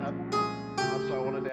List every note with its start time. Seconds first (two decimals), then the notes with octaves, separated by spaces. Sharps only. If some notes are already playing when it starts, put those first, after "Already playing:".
Already playing: C2 A#2 F3 G#3 C#4
0.32 C2 A#2 F3 G#3 C#4 G#4
0.78 D2 C#3 F#3 A3 G4
1.24 C#3 F#3 A3